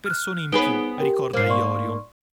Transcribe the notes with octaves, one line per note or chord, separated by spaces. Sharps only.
F6 F#6
B3 D#4 G#4 B4 D7 G7
G4 A#4 G5
G#2 A#3 C5 F6 C7
D5 C6 C#6